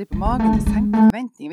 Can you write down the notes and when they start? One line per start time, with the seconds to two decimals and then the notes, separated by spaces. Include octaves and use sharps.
0.12 G#3
0.26 G#3
0.39 A3
0.53 G#3
0.66 G#3
0.93 A3